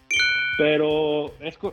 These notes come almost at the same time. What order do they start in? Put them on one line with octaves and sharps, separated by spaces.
D7 G7 C#7 F#6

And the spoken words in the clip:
Pero es,